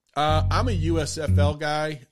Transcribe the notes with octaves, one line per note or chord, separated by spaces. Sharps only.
F#1
F#2